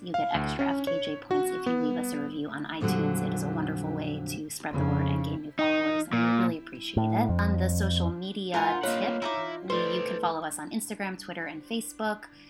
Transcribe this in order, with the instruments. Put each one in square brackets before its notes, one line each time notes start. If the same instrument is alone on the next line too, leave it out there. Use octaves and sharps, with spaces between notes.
[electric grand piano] F5
D2
C#4
C#5
F#4
B3
[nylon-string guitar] F2 A#2 D3 E3 F#3 G3
[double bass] F2 C#3
[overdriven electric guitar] D#4
A#2
[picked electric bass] A2
F2
[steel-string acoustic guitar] G#3 G#5 [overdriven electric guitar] F4 [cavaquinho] A#4 C5 F#5
[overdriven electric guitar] A#3 F#5 [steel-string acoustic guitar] F4 D#5 [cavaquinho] B4 [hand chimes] C#5
[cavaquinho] D#4 A#5 D6 [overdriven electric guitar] E4 E5
[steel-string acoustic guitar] D#3 A3 [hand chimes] B4 [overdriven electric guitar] C5 D5 [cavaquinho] C6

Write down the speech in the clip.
you get extra FKJ points if you leave us a review on iTunes. It is a wonderful way to spread the word and gain new followers, and we really appreciate it. On the social media tip, we you can follow us on Instagram, Twitter, and Facebook.